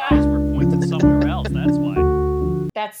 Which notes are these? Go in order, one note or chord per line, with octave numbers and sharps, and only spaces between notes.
C#2 D4
C#3 F3
C#2 D4
C#3 F3
D4
D2 F#4
D3 F3